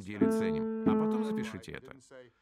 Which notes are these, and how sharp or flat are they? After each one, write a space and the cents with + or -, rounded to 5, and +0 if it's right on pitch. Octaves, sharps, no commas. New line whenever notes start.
A3 +15
A3 -25